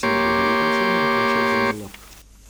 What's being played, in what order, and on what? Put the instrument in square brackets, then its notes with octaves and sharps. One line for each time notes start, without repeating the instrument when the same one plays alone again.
[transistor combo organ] A#3 G4 C#5 C6 D6